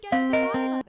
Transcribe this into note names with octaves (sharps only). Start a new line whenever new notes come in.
C4 F5
A#4 D#5
C4